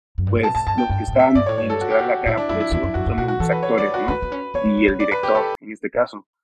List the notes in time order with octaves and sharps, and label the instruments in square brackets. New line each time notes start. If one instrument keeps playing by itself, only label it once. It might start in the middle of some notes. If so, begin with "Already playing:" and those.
[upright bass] F#2
G2
A2
[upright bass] B2 [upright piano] A5
[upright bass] A2 [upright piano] A5
[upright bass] G2 [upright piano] A5
[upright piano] G5
[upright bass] G2
B2
A2
[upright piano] E5
[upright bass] G2 [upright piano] D5
[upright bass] A2 [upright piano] C#5
[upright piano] C#5
[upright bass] G2
[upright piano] A4
F#4
G4
F#4
[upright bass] A2 [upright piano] E4
[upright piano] D4
[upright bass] F#2 [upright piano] E4
[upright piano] E4
[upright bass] E2 [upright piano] E4
[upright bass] F#2
[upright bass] F#2 [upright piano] F#4
[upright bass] G2
[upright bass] B2 [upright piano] F#4
[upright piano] F#4
[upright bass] E3 [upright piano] A4
[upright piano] B4
C#5
D5
F#4
[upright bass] A3 [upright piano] B4
[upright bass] B3
C#4
[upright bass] B3 [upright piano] C#5
[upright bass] C#4
B3
C#4
[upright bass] D4 [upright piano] D5
[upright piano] B4
G4
A4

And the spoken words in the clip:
pues los que están y los que dan la cara por eso somos los actores, ¿no? Y el director, en este caso.